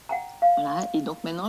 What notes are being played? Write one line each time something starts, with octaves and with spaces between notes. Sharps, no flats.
F#5 G5 A#5
F5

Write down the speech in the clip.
voilà et donc maintenant